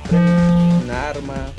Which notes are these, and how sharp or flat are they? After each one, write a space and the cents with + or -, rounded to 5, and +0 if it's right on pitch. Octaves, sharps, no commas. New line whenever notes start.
F3 -15